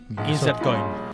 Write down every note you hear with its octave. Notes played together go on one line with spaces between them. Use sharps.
A#1 G#3
G#3
A#2 G3 C#4
G#3